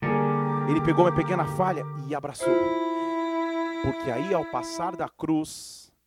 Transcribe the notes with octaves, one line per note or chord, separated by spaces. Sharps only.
D3 G3 A#3 G4 G#4 A#4 D6
E4 F4 C5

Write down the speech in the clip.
Ele pegou uma pequena falha e abraçou. Porque aí, ao passar da cruz,